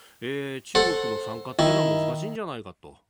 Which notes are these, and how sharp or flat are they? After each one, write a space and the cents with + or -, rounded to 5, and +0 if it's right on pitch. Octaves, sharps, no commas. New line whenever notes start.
A4 +0 C5 +20 F#5 +0
D#3 +5 E4 +5